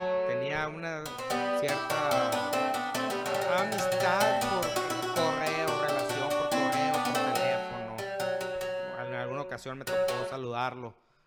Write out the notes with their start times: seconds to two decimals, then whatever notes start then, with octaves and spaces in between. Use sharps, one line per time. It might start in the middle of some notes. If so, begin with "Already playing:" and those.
Already playing: F#3 A3
1.06 B3
1.18 C4
1.30 G3 B3
1.68 E4 G4
1.90 D4 F#4
2.11 C4 E4
2.32 B3 D4
2.53 A3 C4
2.74 B3 D4
2.95 A3 C4
3.10 G3 B3
3.26 F#3 A3
3.34 G3
3.41 F#3
3.58 E3
3.72 G3
3.78 F#3
3.92 F#3
4.00 G3
4.20 A3 C4
4.41 B3 D4
4.62 E4
4.76 F#4
4.90 E4
5.02 F#4
5.16 C4 E4
5.46 E4 G4
5.68 D4 F#4
5.88 E4 G4
5.99 G4
6.09 D4 F#4
6.30 D4 F#4
6.51 C4 E4
6.72 C4 E4
6.94 B3 D4
7.05 B3
7.15 A3 C4
7.35 F#3 A3
7.98 G3
8.20 F#3
8.41 F#3
8.61 F#3
9.87 F#3
10.08 F#3 A3